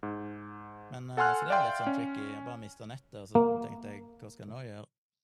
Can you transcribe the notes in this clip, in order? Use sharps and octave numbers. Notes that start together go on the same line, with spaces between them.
G#2
A4 F#5 G#5 C6 F6 F#6
D5 E5 F5 G5 C6
C#4
A#3